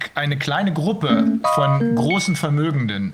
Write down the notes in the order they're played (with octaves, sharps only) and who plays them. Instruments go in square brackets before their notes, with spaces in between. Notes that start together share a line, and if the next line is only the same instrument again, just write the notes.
[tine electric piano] A3 A#3 C#4
D#5 F5 B5 C#6 D#6
A#3 A#4
C#7